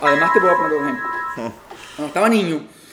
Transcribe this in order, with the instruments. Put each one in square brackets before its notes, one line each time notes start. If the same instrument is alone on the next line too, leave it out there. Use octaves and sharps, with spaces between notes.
[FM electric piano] B5 C6 E6 G#6 A#6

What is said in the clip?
Además te voy a poner otro ejemplo. Cuando estaba niño,